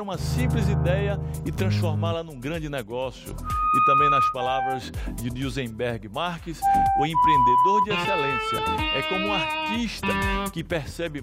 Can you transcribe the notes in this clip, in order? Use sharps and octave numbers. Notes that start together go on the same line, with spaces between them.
D#2 C3
G#2
D#6
G5
G5
B5
F3
A4
D#4
G3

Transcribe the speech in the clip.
uma simples ideia e transformá-la num grande negócio. E também nas palavras de Duesenberg Marques, o empreendedor de excelência é como um artista que percebe